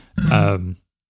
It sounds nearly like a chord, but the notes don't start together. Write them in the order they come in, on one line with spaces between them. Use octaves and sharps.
G3 F3 D#3 A3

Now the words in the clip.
Um,